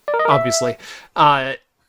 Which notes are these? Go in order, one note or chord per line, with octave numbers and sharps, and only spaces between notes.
D5
A#4
D#5
A#4
E5